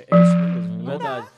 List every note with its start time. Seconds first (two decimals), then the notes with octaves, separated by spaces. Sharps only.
0.12 F3